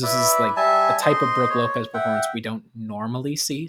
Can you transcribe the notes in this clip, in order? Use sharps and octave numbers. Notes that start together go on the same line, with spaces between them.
E4 B4 D5 E5
G3 E5 G#5 A5
C5 D#5 C6
C#5
E5 F#5 G5